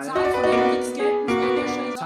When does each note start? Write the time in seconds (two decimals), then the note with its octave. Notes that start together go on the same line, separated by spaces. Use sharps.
0.15 F#4 D#5
0.25 D5
0.34 B4
0.44 D#4 F#4
0.52 A#3
0.57 B3
0.99 G#4
1.28 A#3 F#4
1.43 B3
1.56 D4
1.66 B3